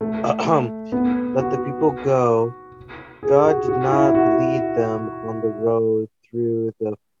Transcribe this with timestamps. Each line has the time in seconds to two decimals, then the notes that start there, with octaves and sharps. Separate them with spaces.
0.01 A3
0.92 B3
1.39 F#4
3.23 G#4
3.45 F#4
3.68 F#4
3.92 E4
4.15 F#4